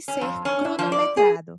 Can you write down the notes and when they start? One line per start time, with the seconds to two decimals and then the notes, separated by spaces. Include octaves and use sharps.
0.08 C#4
0.21 F2
0.45 C#4
0.65 E4
0.79 F3
0.92 D5
1.17 G#4